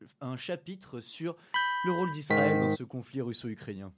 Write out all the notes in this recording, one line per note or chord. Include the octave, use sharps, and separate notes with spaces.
B5 G6
G#2 D#3 B6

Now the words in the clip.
un chapitre sur le rôle d'Israël dans ce conflit russo-ukrainien.